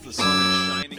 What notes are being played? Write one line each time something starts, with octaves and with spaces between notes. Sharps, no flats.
F#2 D6 E6 G#6